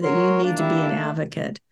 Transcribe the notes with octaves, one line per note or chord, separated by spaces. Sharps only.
F#3 F#4 A#4 C#5 C6
A#3 D4
E4 G4 E5
A3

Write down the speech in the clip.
that you need to be an advocate.